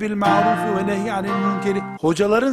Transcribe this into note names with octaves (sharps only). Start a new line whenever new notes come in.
A#2 F3 D#4
C3 G3 A#3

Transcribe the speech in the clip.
bil marufu ve nehy anil münkeri hocaların